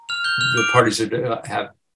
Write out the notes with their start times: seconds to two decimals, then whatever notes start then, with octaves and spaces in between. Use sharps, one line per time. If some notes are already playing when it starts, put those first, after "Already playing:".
Already playing: A#5
0.09 F6 F7
0.24 G6 G7
0.41 F6 F7
0.57 D6 D7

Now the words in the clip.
the parties are, uh, have